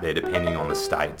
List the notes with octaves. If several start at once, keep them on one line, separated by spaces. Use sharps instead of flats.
F#4
D#5
D#5
B4
G4